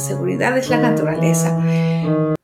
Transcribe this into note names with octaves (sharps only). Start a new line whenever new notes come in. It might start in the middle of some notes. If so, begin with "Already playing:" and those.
Already playing: C#3
D#3
E3
E3
D#3